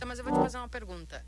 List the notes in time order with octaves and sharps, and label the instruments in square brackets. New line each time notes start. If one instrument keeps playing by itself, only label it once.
[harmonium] D#3 F#3 B3 D4